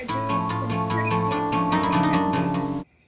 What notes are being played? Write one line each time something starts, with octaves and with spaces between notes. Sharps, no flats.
A2 E4
F3 A3 C#4
A2 F4
F3 A3 C#4
A2 E4
F3 A3 C#4
A2 D4
F3 A3 C#4
F#2 D#4
E4
C#3 F3 D4
D#4
F#2 D4
C#3 F3
F#2